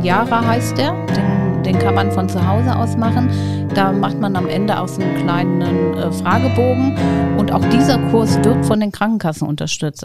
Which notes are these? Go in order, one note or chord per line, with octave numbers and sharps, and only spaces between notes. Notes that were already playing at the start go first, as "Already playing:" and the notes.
Already playing: E2 B2
B3
C4
A2 E3 D#4
F2 C3 E3
G2 D#3 F4
G2 D3
G2 D3
E2 C#3 E3
E2 C3 D#3 D#4
E2 C#3 E3 D#4
F#2 D#3
G2 D3 E4
F2 C#3 E3
F2 C#3 E3 F4
F2 C#3 E3